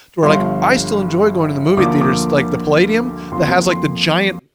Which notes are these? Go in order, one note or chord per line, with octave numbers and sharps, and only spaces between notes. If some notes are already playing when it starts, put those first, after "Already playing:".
G1 G2 F3 C6
D2 D3 F3 A#3 D6
D6
F2 F3 A#3 C6
C6